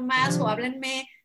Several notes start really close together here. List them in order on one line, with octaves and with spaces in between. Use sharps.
D#3 C3 F3 D4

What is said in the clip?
más o háblenme